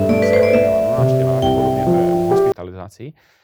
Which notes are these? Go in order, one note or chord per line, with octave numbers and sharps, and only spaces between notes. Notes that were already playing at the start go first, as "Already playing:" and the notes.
Already playing: G2 A4 E5
A3 D5
B4
C5
D5
A3 E5
C3
C2 G5
F3
G4